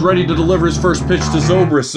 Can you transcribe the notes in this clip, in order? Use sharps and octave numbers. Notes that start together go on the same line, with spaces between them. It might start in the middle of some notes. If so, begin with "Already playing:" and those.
Already playing: C2 F3
C3
D2
D2
C3
D2
D2
A#2 D#3
D#3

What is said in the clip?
ready to deliver his first pitch to Zobrist,